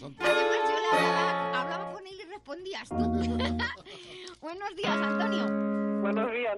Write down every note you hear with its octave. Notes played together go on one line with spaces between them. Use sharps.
F4 G#4 A4 D5
F3 C#4 D#5
E2 A#3 D#4 F#4 F5
G#3 C#4